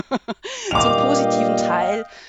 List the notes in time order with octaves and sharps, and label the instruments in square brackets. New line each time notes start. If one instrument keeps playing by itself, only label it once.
[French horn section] G2 A#2 [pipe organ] D#5 F5 G5 [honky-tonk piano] D6 F7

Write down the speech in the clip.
zum positiven Teil.